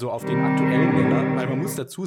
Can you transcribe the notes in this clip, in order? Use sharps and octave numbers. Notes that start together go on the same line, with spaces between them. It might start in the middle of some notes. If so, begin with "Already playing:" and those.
C3 D#3 G3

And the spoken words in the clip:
so auf den aktuellen Nenner, weil man muss dazu